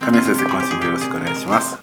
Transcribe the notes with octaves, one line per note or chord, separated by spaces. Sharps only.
G#3 C4
C3 F4
F4
C3 G4
C3 G#4
G4
C3 G#4
C3 G4
A#2 G#4
F3
A#4
G#3
G#3 C5